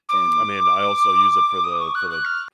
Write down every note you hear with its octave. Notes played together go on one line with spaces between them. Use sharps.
D6
D#6
C#6
F#6
F#6
F6